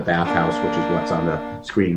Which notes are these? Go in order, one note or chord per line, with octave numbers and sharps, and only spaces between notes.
A#3 D4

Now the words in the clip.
bathhouse, which is what's on the screen